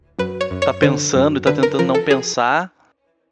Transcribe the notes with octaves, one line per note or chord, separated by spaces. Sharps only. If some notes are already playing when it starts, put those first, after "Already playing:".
F#2 B4
C#5
F#2
C#5
D3 C5
F#2
D3 B4
A#4
F3 A#4
A4
G#4